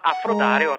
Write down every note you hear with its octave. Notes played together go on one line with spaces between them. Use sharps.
F#5
G#3 A#5